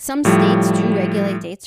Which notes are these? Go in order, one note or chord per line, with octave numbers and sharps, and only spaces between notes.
A2 F3 G3